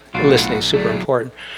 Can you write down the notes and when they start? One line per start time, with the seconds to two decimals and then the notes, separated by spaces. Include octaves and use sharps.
0.15 B1 A2 F4 F#4 A6 C7 D7
0.74 F#3 A3 E4 G#4 D5